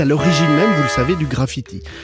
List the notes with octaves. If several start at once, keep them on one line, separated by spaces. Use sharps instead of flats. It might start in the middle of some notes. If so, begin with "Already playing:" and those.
E4 G#4 D5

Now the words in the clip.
à l'origine même, vous le savez, du graffiti.